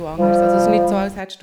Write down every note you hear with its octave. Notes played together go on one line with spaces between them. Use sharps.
F3 G3